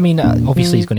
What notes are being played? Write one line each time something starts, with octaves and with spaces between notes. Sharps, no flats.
E2 A#2 A#3 D4
F3